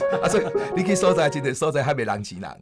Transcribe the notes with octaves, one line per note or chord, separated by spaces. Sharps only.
C#5
A#4
C#5
A#4
G#4
F#4
C#5
A#4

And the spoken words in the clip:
啊，所以你去所在，今天所在还没人挤人。